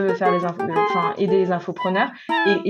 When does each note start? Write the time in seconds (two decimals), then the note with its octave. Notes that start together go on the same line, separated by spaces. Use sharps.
0.09 A#4
0.25 G#4 C#6
0.43 F#4
0.59 G4
0.70 B5
0.76 G#4 C6
0.90 G4
1.02 G#4
1.28 A4
1.78 B5
1.87 A#5
1.93 B5
2.29 E4 A#5
2.37 A5
2.46 G#5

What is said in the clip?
veux faire les enfin aider les infopreneurs et